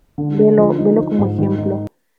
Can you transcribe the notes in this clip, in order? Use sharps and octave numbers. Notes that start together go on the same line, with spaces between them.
D3
D4
F3
D#4
F3
G#2
D#3
D#4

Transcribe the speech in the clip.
Velo, velo como ejemplo.